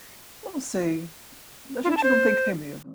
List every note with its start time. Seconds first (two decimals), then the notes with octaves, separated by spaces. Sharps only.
1.84 F4
1.90 E4
1.97 A5
2.03 C5